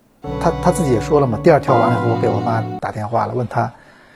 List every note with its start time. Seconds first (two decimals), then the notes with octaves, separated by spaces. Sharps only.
0.24 B1 D3 C#4 A4 B4 F#5
1.68 A2 F3 B3 C4 D4 F4 B4 F5
2.08 F#4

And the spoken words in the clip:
他他自己也说了嘛，第二跳完了以后，我给我妈打电话了，问他，